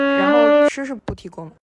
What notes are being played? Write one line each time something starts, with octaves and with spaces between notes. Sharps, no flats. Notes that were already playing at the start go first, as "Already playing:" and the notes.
Already playing: C#4
D4